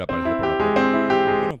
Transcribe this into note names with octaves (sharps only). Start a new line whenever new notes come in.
C4
E4
G4
G#3
C4
E4
G4
G#3